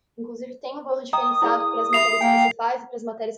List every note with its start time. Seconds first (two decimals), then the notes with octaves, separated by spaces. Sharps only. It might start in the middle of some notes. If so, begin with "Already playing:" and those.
1.13 D#5 G5 A#5 D#6
1.42 E4 G#4 D5
1.93 G4 E5 B5 C7 F7
2.21 A#3 G5 G#5